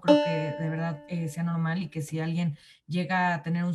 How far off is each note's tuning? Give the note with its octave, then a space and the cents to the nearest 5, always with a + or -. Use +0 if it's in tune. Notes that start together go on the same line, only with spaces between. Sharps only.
D4 +5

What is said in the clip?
creo que de verdad eh, sea normal y que si alguien llega a tener un